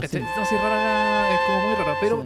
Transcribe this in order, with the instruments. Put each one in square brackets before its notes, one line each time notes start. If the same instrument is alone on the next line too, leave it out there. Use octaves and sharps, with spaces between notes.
[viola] C5 A5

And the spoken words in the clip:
¿Cachai? sí. No, sí, rara, la- es como muy raro. Pero Sí.